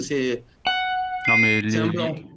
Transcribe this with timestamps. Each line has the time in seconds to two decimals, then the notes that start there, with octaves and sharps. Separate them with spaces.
0.67 F#5
1.25 C7 D#7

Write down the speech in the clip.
C'est Non, mais